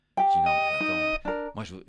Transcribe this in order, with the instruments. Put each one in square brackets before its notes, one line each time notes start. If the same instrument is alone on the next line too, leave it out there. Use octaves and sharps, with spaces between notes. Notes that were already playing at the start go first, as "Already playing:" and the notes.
[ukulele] G4 G5
[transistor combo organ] D#5
[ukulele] D#4
D4 A#4